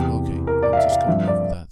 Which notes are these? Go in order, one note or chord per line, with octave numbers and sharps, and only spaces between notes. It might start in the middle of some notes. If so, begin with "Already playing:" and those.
Already playing: E2 C3 E3 G4
A#4
D5
F5
E5
F5
G2 F3 C4 E5
D5